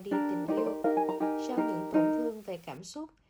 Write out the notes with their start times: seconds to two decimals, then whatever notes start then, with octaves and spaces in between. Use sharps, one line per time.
0.11 D4 G4 A#4
0.48 D#4 G4 A#4 D5
0.57 C5
0.66 D5
0.84 D#4 G4 A#4 F5
0.97 G#5
1.09 A#5
1.20 D#4 G4 A#4 G#5
1.57 D#4 G4 A#4
1.94 D#4 A#4